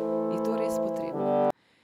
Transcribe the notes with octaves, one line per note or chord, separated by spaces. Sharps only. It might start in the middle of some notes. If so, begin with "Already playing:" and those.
Already playing: E3 A3 E4 A4 C5
D3 G3 B3